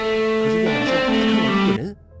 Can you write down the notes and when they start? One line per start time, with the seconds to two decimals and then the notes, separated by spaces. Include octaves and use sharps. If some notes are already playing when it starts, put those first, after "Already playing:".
Already playing: A3
0.66 D4
0.82 D4
0.87 C4
1.08 A3
1.48 G3